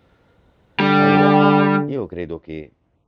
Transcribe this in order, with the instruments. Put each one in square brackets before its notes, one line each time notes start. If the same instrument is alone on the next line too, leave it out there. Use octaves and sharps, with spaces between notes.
[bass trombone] D3 [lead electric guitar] G3